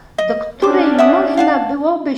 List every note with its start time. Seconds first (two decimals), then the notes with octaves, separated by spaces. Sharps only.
0.18 D#5
0.62 C#4 D4 C5 D6
0.98 E5 F#5 D#6
1.37 F5 F#5 A5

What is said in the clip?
do której można byłoby